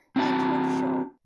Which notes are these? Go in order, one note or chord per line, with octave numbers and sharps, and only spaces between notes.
C4 D4 F#4 F5 A5